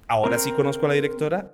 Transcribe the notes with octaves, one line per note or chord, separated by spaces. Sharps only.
C4 A#4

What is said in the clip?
Ahora sí conozco a la directora.